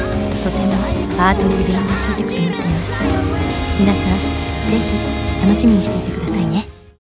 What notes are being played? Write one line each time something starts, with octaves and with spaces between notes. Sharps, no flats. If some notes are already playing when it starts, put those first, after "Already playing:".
Already playing: B2 G#3 C#4 F#4
C#2
B2 G#3 C#4 F#4
G2
D3 G3 A#3
G2
D3 G3 A#3
G#1
F#2 D#3
G#1
F#2 D#3
A1
A2 E3 G#3
A1
A2 E3 G#3
B1
A2 E3